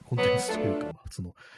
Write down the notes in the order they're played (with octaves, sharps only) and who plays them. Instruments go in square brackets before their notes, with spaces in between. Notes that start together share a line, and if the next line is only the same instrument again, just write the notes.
[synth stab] F#3 [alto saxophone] B3
[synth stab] A3 D4 F4 A4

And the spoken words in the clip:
コンテンツというか、まあ、普通の